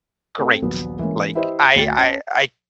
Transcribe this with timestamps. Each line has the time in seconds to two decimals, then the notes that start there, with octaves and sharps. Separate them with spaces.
0.38 A3 C4
0.62 D#1 A#1 F#3 B3
0.99 E3 G#3 A#3 C#4
1.35 E4 G4 B4 C5 D#5 E5
1.76 D2 G5 A6
1.97 C#4 A5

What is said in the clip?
great. Like I I I